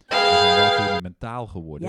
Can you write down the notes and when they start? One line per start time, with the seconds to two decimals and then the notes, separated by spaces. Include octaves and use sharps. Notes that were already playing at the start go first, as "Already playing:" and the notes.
0.10 G#4 B4 F5 G5